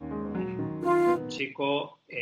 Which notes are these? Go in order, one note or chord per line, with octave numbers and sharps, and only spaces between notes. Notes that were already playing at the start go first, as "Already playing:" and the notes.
Already playing: D#2 C#4
G#3
F#3
D#3
D#3 F4
B3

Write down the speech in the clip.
un, un chico